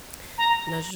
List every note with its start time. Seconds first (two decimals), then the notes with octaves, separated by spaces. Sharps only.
0.38 A#5